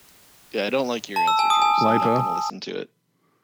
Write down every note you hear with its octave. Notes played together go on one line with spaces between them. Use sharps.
A5
E6
G#5
D#6
G#5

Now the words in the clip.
Yeah, I don't like your answer, Drew. So I'm Lipo? not going to listen to it.